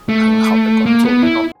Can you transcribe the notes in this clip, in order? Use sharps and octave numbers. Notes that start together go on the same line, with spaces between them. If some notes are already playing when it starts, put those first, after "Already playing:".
A3
A#3
B3
E4